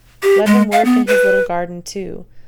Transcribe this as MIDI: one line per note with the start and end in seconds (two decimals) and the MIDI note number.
0.23 0.39 67
0.46 0.62 56
0.72 0.84 77
0.85 1.02 59
1.07 1.42 71